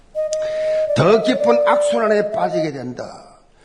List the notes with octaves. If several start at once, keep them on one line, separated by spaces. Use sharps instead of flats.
D#5
D#5
D5
D#5
E5
D#5
C#5
D5
E5
D#5
E5
D#5
D#5